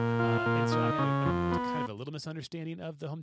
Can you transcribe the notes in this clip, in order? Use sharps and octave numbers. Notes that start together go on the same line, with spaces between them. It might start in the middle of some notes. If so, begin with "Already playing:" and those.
Already playing: A#2
F4
A#2
D#4
C#3
F2
B3